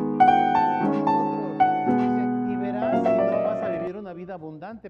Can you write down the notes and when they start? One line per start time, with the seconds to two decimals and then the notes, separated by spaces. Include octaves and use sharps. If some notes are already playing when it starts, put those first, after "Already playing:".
Already playing: D#3 G#3 B3
0.20 F#5
0.28 G5
0.55 A5
0.80 D#3 G#3 C#4
1.07 A5
1.60 F#5
1.86 B2 G#3 B3
2.82 E5
2.92 A#2 F#3 A#3 C#4 F5
3.06 E5
3.18 D5
3.32 D#5
3.45 E5
3.63 E5